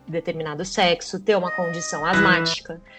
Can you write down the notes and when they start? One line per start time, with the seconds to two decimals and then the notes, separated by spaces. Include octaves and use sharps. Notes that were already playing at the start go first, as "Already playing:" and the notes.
1.47 D#5
2.13 E3 F#6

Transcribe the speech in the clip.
determinado sexo, ter uma condição asmática,